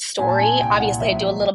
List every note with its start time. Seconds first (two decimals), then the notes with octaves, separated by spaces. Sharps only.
0.19 A#2 G#5
0.29 A5
0.39 A#2 G#5
0.60 C2 G5
0.80 A#2 F#5
1.00 A#1 E5
1.21 F#3